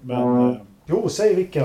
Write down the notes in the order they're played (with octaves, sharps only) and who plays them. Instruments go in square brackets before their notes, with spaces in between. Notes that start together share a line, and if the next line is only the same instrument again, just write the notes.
[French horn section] B2